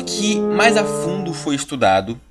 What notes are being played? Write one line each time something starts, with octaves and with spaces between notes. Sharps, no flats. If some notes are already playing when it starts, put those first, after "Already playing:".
Already playing: F2
G#3
D3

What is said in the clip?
que mais a fundo foi estudado